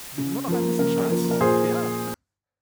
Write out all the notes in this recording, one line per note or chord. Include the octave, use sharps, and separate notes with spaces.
C#3
F3 A#3
C#3 A#4
F3 A#3
A#4
A#2 G#4 C5